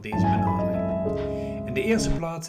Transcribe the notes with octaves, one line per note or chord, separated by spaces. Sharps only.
G#1 F#2 E3 A5
G#5
G#5
B5
D#5
E5
E5
C#2 C#3 G#3
C#3 G#3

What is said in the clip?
deze benadering. In de eerste plaats